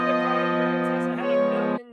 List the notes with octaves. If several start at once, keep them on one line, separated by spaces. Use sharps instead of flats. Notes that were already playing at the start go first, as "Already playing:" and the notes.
Already playing: F3 B3 D#5
F3 G#3 B3 C#5